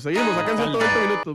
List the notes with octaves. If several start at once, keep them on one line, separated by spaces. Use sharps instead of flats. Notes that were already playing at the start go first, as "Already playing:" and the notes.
D#4 G#4 B4 D#5
D#4 G#4 B4 D5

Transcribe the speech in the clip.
Seguimos acá en 120 minutos.